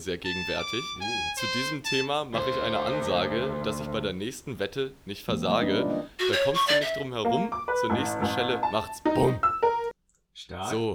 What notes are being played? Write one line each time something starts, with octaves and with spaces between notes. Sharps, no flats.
A5
D6
G#5
C5
A5
D2 C5
E3 G#3 A#3 C4
G3 A3 A#3 E4 D#5
G3 C#4 D4 E4 A#4 B4
D#4 F4 G4 B4 D5
D3 A#3 D#5
F#4
C#5
C#6
D5
E5
A#3
D6
B4
A1
A1
A5
D#4
E6
A#4